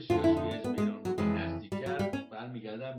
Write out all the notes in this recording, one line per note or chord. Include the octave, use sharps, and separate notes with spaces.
F2 D3 F4
E4
D#4
D4
B3
G#3
F#3
F2 C#3 E3 G#3
G3
F#3
G3
C#4